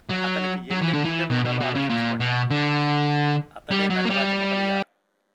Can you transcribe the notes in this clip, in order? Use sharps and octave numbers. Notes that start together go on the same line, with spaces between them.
F#3
F#3
E3
D3
E3
B2
B2
B2
C#3
A#2
B2
D3
G3
F#3
A#3
G3